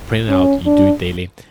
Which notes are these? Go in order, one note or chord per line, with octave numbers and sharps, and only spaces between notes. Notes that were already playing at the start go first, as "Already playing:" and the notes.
C#4
D4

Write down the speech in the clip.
print it out, you do it daily,